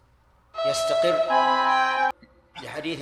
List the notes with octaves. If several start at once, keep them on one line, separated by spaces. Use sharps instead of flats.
E5
C4 G#5 B5
G5